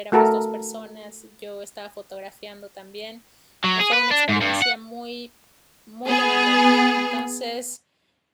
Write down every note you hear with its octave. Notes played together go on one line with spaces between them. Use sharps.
A3 F#4 A4 A#4
F#3
G#4
B4
D4
G#2
G2
F#5
B3 G#4